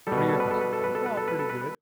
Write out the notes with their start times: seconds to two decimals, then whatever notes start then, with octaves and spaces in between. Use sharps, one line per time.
0.07 B2 G3 A4
0.17 B4
0.29 A4
0.40 B4
0.51 A4
0.61 B4
0.73 A4
0.84 B4
0.95 A4
1.06 B4
1.17 A4
1.28 B4
1.39 A4
1.50 B4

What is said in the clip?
What are your That's thoughts, all, Kelly? That's all pretty good.